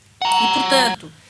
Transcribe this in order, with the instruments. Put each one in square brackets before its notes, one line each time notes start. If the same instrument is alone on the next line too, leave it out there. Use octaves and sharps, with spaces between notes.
[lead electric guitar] F#5 A#5